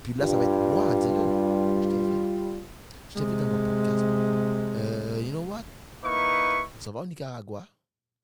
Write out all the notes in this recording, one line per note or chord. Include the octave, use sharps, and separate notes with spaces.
G2 G3 F4
C3 G#3
A#3 D#4 E4 B4 C#6